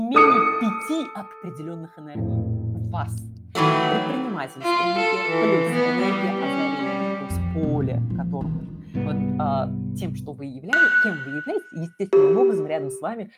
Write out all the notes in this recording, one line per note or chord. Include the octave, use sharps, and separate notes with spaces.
A4 D#6 C#7
A#1 F2 A2
D#3 E3 F#3 A3
F4
A4
E3
B3
G3
C#4
G3
F2
C2
A#2
F3
D#3
C2 G#2 G3 B3
F#6
G4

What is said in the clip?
менее пяти определенных энергий в вас. Предпринимательская энергия плюс энергия озарений, то есть поле, которому вот а, тем, что вы являетесь, кем вы являетесь, естественным образом рядом с вами